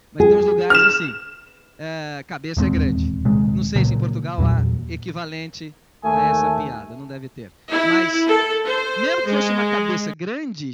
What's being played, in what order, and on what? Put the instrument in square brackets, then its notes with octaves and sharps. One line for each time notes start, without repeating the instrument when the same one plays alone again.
[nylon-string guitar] G#4
[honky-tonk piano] F6 E7
[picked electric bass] D#1 E2 G#2 C4
D#1 C3 G#3
A#2 C#3 F#3 A#3
E2 A#2 F#3
[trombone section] D#2 A3 [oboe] G#5
[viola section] E4
A4
C5
G#3